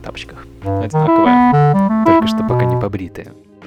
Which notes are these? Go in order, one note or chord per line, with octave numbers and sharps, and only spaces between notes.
G2
D#3
E4
B3
D3
G3
A3
E4
A3
B2